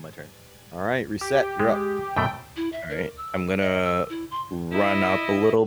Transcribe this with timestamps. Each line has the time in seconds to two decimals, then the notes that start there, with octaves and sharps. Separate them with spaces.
1.21 G4
1.60 G#3
2.16 F#2 B2 A3 G5
2.56 E4
2.73 E5
2.90 A#4
3.17 E6
3.61 D#5
3.84 E6
4.09 E4
4.31 C6
4.72 E4 D#5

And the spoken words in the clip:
My turn. All right. Reset. You're up. All right, I'm gonna run up a little